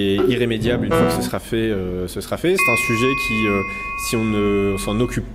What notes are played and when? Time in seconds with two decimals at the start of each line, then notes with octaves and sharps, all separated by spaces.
0.18 F#4 G4
0.62 F1
0.91 A#1 E3 F#3 B3
2.58 C#6 C7 D#7